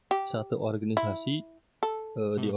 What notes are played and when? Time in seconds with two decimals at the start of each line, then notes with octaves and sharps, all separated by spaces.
0.11 G4
0.97 E4
1.83 A4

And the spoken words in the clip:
satu organisasi eh, di Hmm.